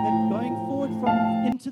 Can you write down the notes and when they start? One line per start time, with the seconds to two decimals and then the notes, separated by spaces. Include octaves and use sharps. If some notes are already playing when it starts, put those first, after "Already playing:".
Already playing: A2 G5 A#5
0.12 F3
0.31 A2
0.50 F3
0.69 A2
0.87 F3
1.06 A2 F5 A5
1.26 F3